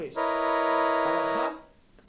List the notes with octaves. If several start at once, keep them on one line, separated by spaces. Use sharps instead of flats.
E4 A#4 B4 C#5 D#5